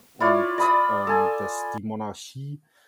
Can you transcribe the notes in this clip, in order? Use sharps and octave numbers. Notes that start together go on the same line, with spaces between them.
E4 F4 C#5 D5
D5 B5 D#6
A4 G#5